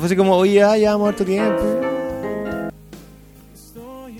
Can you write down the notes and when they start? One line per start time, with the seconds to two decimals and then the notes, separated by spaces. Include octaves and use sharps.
1.05 D4 A4 D5
1.37 E3 C4 C#4 D#4
1.49 E4
1.82 A4 D5
2.23 G#3
2.45 E3 F5